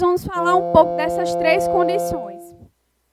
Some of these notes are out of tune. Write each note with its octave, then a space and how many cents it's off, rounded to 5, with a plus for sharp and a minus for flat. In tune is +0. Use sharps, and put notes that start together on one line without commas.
F3 -25